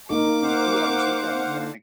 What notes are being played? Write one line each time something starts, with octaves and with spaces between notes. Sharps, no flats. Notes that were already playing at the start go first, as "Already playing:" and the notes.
A#3 D#4 A#4 D6
C5 F5 F#5
D3